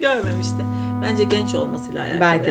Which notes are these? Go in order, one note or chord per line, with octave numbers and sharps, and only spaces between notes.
G#2 B3